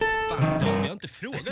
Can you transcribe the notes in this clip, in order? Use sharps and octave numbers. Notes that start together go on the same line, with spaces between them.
A4
C3 D#3
G2 A#4